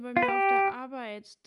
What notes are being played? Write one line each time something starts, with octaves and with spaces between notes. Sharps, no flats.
F4
B4
G4